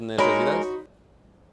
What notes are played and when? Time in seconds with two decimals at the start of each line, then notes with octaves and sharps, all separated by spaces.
0.18 G#3 D#4 F#4 A#4 C#5 B5 C6